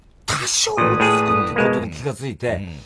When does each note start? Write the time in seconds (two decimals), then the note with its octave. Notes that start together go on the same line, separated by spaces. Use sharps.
0.77 A1 A#2 D3 B4 D#6
1.00 A2 G#4
1.56 B2 G#3 A#3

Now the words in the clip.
多少落ち着くってことに気がついて、